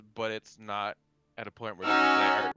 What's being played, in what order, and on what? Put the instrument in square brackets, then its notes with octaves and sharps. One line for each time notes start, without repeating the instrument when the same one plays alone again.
[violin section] C#4 D#4 F#4 [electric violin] E6 F6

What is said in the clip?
but it's not at a point where we can say, all right,